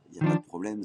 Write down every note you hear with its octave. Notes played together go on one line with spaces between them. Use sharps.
D#3 F3 D4